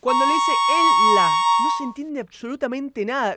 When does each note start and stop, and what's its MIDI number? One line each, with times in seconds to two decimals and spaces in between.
0.08 1.92 82
0.08 1.92 85